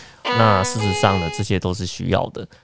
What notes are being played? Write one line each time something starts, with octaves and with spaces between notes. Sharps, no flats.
B3
G#4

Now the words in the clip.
那事实上呢，这些都是需要的